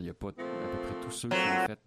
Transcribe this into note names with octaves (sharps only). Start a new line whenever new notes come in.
A#2 F3 A3 C4
A#2 F3 F#3 A3 C4